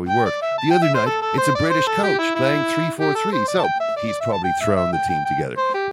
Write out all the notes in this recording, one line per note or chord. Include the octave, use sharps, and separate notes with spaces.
G5
D5
E5
A5
G5
E5
C5
A4
A4
C5
D5
C5
A4
G4
E4
E4
G4
A4
C5
D5
A5
G5
E5
D5
D5
E5
A5
G5
E5
E5
G5
G5
G5
C5
G4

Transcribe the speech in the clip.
we work. The other night, it's a British coach playing 3 4 3, so he's probably thrown the team together.